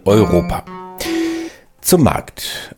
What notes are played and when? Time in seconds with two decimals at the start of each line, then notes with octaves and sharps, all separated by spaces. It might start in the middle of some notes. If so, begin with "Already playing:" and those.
0.09 F3 C#7 D7
0.67 F#3
1.05 E4 F#4